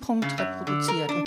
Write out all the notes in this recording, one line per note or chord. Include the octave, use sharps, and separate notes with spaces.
C#3
F#2
D3
A#4
D4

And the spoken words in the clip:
Punkt reproduziert. Und